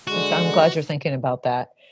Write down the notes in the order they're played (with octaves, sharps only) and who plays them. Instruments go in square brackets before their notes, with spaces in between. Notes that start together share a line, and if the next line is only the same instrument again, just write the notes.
[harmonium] D3 G#3 [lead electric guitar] F#4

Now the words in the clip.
That's I'm glad you're thinking about that.